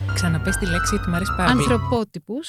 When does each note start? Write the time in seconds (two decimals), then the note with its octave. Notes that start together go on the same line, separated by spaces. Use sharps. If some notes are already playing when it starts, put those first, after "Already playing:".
Already playing: G2
0.08 C2 F6
0.28 B2
0.48 G1 G6
0.61 F#6
0.69 F#2
0.75 E6
0.88 B1 D#6
1.08 B2
1.15 F6
1.28 C2 E6
1.41 D#6
1.48 C3 C6
1.55 C#6
1.68 F#2 B5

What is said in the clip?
Ξαναπες τη λέξη γιατί μου αρέσει πάρα πολύ. Ανθρωπότυπους.